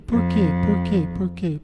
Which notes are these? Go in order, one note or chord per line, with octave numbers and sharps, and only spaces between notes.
F2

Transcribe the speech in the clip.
Por quê? Por quê? Por quê?